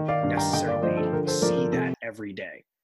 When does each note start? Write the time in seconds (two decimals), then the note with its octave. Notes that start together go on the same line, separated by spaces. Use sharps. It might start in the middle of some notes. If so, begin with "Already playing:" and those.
Already playing: D#3
0.08 D5 F5
0.23 G2
0.37 G5 A#5
0.53 D3 D#5 G5
0.67 D5 F5
0.82 F3 C5 D#5
0.97 A4
1.13 D3 A#4
1.27 A4 C5
1.42 F3 A#4 D5
1.57 A#4
1.73 C3 A4